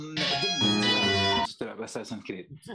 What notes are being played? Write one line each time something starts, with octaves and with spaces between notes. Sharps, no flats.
F3 C#5
F5 G#5
A#1 G#2
B4
G2
A#5 B5